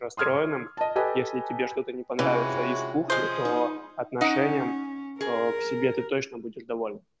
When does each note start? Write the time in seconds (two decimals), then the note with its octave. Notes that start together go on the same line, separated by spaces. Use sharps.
0.17 C6 D#6 F6 G#6
0.77 D#5 A5
0.96 G4 A4 B4 D#5 G#5 A5
2.19 C3 E3 G#3 C#4 F4 F#4 C#5
3.10 F3 G#3 G#4 C5 D#6
3.45 D#4
4.21 C#4 D#4 F#5
5.21 G#4 A#4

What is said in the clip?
расстроенным. Если тебе что-то не понравится из кухни, то отношением э, к себе ты точно будешь доволен.